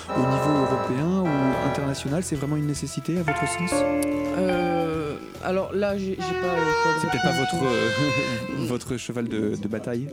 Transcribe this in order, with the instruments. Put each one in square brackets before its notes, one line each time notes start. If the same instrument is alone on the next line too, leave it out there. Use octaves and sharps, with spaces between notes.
[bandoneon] F#2 G3 G#3 C4 E6
F2 B2 G3 C#4 E5 G5
[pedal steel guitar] F4 A4 [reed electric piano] F5
[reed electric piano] D4 C#5
[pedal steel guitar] G5
[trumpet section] F#4
A#4
F#5
C5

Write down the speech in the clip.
au niveau européen ou international C'est vraiment une nécessité à votre sens? Euh, alors là, j'ai pas, euh, pas de C'est peut-être pas votre, euh, votre cheval de, de bataille?